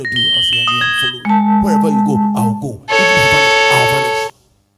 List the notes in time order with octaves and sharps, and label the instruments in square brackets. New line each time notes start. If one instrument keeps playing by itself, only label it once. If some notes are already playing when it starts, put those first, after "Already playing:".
[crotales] A#6
G7
F#7
E7
D#6
G#6
G7
[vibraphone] G#3 A5
[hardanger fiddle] A4 C#5